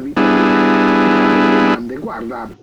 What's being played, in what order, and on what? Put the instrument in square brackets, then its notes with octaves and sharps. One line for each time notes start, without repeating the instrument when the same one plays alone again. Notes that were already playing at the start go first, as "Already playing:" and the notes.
[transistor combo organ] G3 B3 D4 E4 G#4